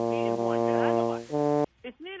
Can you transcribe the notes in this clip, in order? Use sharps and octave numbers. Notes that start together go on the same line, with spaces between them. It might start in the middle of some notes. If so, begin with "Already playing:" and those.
Already playing: A#2
A#2
D3